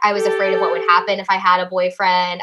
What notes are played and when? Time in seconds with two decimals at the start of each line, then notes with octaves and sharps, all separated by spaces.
0.14 G4 A4